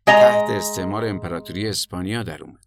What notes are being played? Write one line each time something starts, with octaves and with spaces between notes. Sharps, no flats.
G#3 D#5 A#5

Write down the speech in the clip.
تحت استعمار امپراتوری اسپانیا در اومد.